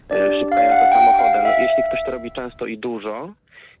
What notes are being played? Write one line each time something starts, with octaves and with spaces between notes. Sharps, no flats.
D4 G4 D5
F5
F#5
G5
F5
E5